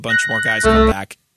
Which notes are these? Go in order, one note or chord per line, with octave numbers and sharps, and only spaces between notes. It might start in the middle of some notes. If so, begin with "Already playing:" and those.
F#6 A#6
C2 A3